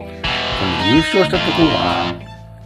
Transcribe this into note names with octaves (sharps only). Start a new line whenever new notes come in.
B2 E3
D#4
F2 F4